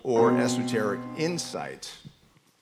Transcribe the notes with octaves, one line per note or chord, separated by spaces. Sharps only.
B2 C4 A#5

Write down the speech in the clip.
or esoteric insight.